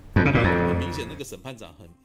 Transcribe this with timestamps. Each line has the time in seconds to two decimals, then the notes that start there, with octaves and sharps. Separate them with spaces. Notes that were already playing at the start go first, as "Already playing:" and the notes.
0.16 F2
0.25 C#3
0.35 A#2
0.44 F2